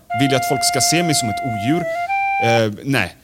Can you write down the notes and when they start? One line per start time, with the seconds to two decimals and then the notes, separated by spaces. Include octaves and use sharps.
0.10 F5
1.82 E5
1.95 F5
2.08 G5